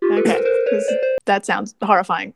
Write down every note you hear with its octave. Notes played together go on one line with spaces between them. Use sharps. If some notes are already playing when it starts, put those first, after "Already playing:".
F4 G4
A4 B4
A#4 C5
A#4 C5
B4 C#5
C5 D5
C5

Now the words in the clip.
Okay. This that sounds horrifying.